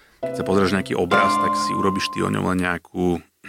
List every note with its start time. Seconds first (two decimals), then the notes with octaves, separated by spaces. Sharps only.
0.23 C3 B4 E5
1.11 G#2 D4 D5 F5 C6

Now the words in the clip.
keď sa pozrieš nejaký obraz, tak si urobíš ty o ňom len nejakú,